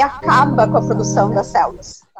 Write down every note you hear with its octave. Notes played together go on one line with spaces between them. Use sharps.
C3 F3 G#3 D#4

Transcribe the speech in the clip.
acaba com a produção das células,